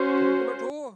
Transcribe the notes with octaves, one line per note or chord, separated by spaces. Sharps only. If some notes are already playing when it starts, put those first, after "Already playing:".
Already playing: C#4 F#4 C5